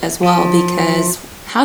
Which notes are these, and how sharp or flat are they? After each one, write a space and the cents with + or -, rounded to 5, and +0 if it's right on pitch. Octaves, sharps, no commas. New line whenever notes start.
F3 +20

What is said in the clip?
as well because how